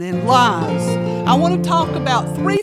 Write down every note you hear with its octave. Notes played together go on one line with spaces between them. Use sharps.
A#2 F3 F4
G4
A4
A#2 F3 A#4
A#4
A4
F2 D3 F3
F2 D3 F3 D5
D3 F3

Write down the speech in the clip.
and lies. I want to talk about three